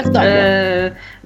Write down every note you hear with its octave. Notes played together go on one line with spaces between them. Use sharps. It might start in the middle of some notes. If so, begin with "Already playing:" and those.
G2 E3 G3 B3 D4 C5